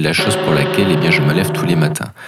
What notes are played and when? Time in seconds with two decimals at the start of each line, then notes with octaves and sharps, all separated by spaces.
0.18 D#3 F#4 G4 C#5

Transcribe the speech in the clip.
la chose pour laquelle eh bien, je me lève tous les matins.